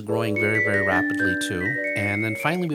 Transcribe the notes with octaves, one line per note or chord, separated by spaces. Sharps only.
G#4 B4 D5
F4 C#7
B6
G#4 B4 D5
A#6
D4 A6
F#4 B4 D5 G6
D4
B6
A#6
F#4 B4 D5
C#7
C7
F4 C#7
C7
C#7
A#4 C#5
D7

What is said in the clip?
growing very, very rapidly too. And then finally, we